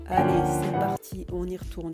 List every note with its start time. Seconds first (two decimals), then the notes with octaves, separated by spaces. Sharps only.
0.12 F#5
0.17 D3 F3 A#3 C#4 G5
0.36 F#5
0.74 A2 E3 G3 F#5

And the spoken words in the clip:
allez, c'est parti, on y retourne.